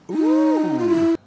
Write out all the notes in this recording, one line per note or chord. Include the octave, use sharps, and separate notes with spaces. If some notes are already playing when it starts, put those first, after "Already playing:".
D#4
F4
E4